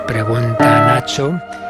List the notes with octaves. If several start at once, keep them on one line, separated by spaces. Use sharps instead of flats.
D3 F#4 E5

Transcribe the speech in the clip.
pregunta Nacho,